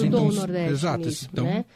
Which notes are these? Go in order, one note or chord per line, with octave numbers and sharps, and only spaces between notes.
D#3 F#3 G#3 D4